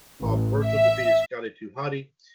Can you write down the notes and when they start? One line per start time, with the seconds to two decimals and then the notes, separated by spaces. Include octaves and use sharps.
0.22 A1
0.65 E5